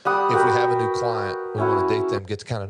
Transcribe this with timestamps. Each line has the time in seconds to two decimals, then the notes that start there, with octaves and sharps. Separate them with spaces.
0.05 G3 F#5 D#6
0.33 F#4 A#4 B4 G5
1.58 C#4 E4 F#4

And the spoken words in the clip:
if we have a new client, we want to date them, get to kind of